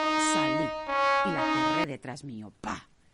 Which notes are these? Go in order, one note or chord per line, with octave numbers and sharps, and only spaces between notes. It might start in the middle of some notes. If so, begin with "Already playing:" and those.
Already playing: D#4
C#4
D#4